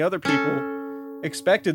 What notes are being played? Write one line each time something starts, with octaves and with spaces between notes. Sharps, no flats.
C#4 A4